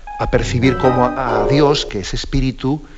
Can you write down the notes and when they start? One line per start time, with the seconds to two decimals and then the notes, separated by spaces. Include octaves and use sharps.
0.07 G#5
0.38 F#2 C3
0.62 D2 F#3 B5 E6 G6
0.84 B3 D4 D#5 G5 G#5 D#6
1.26 F4 F#4 G#4 A#4 C5 D5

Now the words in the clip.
a percibir como a Dios, que es espíritu,